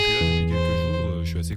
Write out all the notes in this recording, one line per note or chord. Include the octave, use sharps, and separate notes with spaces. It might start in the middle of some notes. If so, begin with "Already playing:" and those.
Already playing: G#4
E2 E3
C5